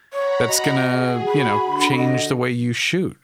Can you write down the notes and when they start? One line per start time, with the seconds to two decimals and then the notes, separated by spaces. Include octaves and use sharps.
0.13 C#5 F#5 A#5 B5
0.48 F#4 D#5
0.87 G#4
1.27 B5
1.61 D3
1.97 D#5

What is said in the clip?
that's gonna you know change the way you shoot.